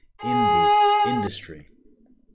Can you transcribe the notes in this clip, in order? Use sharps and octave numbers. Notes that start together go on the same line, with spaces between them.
G#4